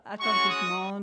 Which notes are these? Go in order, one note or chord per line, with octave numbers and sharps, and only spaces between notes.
G#3 C#4 F#4 C#6
D#6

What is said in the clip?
attentivement